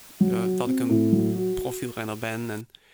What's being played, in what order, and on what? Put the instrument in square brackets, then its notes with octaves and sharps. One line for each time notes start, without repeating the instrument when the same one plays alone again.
[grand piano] F#3
F#4
C4
A2
F#3
F#4